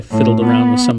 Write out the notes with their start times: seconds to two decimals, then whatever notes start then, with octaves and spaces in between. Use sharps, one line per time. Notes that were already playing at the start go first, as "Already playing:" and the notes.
0.11 A2
0.45 B3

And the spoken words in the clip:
fiddled around with some